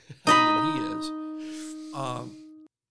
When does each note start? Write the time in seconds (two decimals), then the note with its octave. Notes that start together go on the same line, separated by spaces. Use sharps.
0.27 D#4 D#5 B5